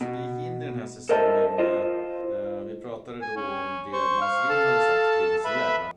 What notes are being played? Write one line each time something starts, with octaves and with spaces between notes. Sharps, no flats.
B2
A4 A#4 C5 D#5 E5 A5
F4 C5 D#5
G#5
C#4
C5 C#6
F5
A4 A5
B4 E5 B5